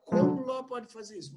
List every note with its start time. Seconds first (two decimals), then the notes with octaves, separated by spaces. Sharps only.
0.12 F3 G#3
0.21 D3 F#3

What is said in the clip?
Como Ló pode fazer isso?